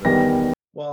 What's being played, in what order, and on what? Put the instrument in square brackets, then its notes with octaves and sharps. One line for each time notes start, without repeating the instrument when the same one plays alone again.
[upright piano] E2 D#3 G3 B3 A#6